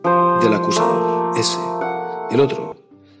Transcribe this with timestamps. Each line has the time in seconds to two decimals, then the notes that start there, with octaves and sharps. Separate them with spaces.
0.04 F3 C5
0.76 A3 A#3
1.81 F#5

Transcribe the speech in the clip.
del acusador, ese, el otro,